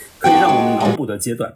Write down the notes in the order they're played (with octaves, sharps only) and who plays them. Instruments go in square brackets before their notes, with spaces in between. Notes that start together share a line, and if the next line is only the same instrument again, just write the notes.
[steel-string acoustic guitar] B3 D4 F#4 G5
G#3
A#2 G3 G#3